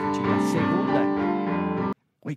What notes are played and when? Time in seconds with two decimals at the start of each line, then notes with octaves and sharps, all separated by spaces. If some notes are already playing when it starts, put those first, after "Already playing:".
Already playing: G2 D3 G3
0.24 D2 C3 G3 D4
0.55 C2 C3 A3 D4
0.85 D3 G3 D4 G4
1.16 D2 D3 G3 F4
1.46 F2 D3 G3
1.77 C3 G3